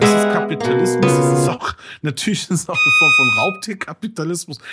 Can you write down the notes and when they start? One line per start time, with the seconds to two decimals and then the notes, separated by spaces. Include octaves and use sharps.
0.01 G3 G#3 B3 G#4 E5 F#5
0.60 B2 A#3
1.03 C#3 B3 F4
2.75 D#6